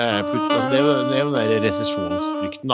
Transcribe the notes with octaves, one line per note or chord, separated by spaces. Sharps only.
D#4
D4
D#4
D4
C4
C#4
D4
D4
D4
D#4
D4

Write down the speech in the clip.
plutselig, altså, det er jo, det er jo den resesjonsfrykten.